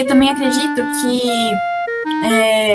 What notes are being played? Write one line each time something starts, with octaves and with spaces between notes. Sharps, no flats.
C#5
D4
D4
D4
F5
A#4
D#4
A4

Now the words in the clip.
eu também acredito que é,